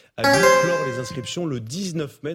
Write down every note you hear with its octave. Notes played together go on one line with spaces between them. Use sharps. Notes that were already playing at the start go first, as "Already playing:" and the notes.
C#4
G4
C5